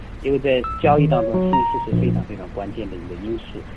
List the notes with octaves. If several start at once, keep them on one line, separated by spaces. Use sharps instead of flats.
E6
A#1
D#3
C#5
F#3
A#5
A#1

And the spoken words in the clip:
因为在交易当中，信息是非常非常关键的一个因素。